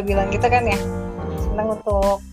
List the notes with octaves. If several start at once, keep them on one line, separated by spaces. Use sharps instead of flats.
G2 A#2 F3 A#3 D4
G#2
G2
F#2 A#2 F3 A#3 D4
E2 G2 D#3 F#3 A3 C4
F2